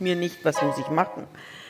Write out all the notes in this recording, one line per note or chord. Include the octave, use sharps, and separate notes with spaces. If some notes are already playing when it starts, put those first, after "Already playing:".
A6
C5 C#5 D#5 G#5 B5